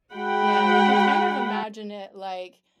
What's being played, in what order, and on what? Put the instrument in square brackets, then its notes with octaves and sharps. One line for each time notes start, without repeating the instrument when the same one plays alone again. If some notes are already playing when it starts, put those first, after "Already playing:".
[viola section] G#3 F#4 F#5 G5 B5